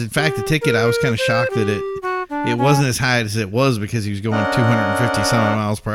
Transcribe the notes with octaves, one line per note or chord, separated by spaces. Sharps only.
G4
A#4
C5
G4
F#4
D4
C#4
C#4 D4 A#4 D#5 F#5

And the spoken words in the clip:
In fact, the ticket I was kind of shocked that it it wasn't as high as it was because he was going 250 some miles per